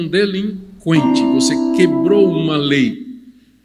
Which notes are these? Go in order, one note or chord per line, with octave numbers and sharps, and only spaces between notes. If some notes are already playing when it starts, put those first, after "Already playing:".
C4 D4 E4 A#5